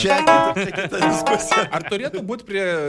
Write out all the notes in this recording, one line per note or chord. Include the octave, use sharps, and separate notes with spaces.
C#4
D#4
C#4 E4
D#3 A3 D#4
C#4
F#4 A4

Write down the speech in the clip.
Čia, kita, čia kita diskusija. Ar turėtų būti prie,